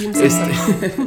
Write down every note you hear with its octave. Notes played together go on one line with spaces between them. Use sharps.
E3 F3 D4 E5